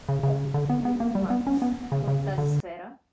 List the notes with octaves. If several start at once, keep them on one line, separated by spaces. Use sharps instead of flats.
C#3
C#3
D3
B3
B3
A#3
G3
B3
C#4
B3
C#3
C#3
D3